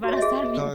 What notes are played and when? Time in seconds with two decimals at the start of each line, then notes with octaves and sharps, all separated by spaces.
0.04 F#4
0.08 C#5
0.13 E5
0.18 D#5
0.22 G#4